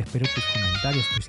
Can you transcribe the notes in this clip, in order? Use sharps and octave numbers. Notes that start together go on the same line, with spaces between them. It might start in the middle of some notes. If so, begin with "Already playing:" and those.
C#5
D#5
D#5
F5
C#5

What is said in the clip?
espero tus comentarios, tus